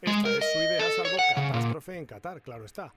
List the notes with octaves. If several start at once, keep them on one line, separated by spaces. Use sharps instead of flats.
G#3
A#4
D#5
A4
C#5
F#5
C#3
A#2